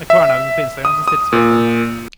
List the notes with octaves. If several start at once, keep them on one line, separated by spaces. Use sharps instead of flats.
E5
D#6
D#6
A#2